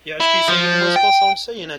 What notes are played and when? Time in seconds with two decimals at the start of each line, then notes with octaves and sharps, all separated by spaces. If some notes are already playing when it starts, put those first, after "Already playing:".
0.20 E4
0.48 F3
0.96 G5